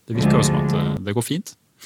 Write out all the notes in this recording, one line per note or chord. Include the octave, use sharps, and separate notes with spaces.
D2 D3 F3 G#3